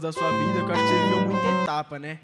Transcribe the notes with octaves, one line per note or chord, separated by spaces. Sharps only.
G4 C5
A2
G3
G4
A2 B4
D#4
G3
G3
F#3 C5
F#3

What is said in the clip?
da sua vida, que eu acho que você viveu muita etapa, né?